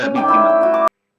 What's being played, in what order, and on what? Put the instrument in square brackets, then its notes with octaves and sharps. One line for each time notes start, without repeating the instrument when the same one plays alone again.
[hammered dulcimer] C#4
D#3 G5 D6
E4 E5
A3
F#4 E5
D6